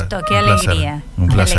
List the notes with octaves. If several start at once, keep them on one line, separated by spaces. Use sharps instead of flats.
D#5